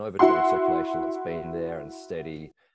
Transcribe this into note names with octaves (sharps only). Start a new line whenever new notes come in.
E4 F#4 F#5 C6